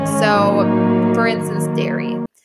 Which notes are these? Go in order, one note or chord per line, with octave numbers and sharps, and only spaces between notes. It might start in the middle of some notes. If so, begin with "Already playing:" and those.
Already playing: G#2 D#3 G#3 C#4
A2 F#3 A#3 D#4
D#3 F#3 A#3